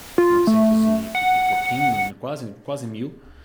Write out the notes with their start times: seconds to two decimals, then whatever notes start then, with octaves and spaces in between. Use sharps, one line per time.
0.18 F4
0.47 A3
1.15 F#5